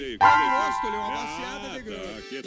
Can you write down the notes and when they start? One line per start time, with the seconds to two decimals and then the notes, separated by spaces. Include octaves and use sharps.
0.21 G5 A5 B5 C6 F6